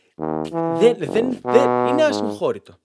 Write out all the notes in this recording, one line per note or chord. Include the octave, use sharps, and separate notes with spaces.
D#2
E3
F#1
B2
G#2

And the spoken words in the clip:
Δεν, δεν, δεν, είναι ασυγχώρητο.